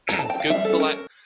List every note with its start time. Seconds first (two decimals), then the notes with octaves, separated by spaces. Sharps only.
0.09 A#5
0.19 A5
0.30 G5
0.40 F5
0.50 G3 E5
0.65 A4
0.73 C#4
0.80 A#4